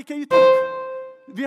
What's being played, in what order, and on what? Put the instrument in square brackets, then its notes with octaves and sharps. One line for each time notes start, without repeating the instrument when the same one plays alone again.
[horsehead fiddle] C5